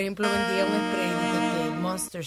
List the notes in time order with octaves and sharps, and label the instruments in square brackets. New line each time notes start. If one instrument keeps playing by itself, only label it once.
[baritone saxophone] A#3
[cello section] F#3 D#4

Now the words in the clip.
ejemplo, vendía un spray de que, que Monster